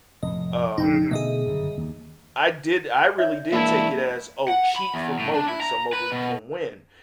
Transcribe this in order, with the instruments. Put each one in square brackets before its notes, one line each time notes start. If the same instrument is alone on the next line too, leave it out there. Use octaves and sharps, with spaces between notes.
[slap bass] F1 A2 [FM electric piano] D#5
[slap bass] F1 A#2 [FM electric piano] D#4 G5
[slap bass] B2 D3 A3 [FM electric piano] G#4 D#5 E5
[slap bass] G1 F#2 C#3
D#2
[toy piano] C#5 D5 E5
[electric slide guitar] E3 G#3 D4 [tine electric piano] A#3 A5 [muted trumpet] E4
[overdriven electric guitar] F#5
B5
E2
A2
D4
E4
A#5
B4
B2